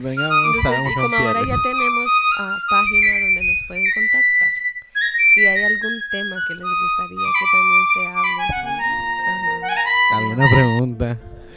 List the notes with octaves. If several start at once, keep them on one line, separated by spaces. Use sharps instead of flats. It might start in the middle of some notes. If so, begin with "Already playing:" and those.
F6
D#6
D6
B5
A#5
B5
D6
B6
D#6
D#6
D#6
D6
D#6
D#6
F6
F6
D#6
D7
B6
D7
D#7
D7
A#6
B6
G#6
A#6
D7
B6
A#6
G#6
G#6
F#6
D#6
D#6
D6
B5
D6
D6
B5
G#5
F#5
G#5
A#5
F#5
G#5
A#5
B5
A#5
B5
A#5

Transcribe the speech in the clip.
tengamos, Entonces, sabemos y como ahora ya tenemos ah, página donde nos pueden contactar. Si hay algún tema que les gustaría que también se hable, ajá, sería ¿Alguna bueno. pregunta?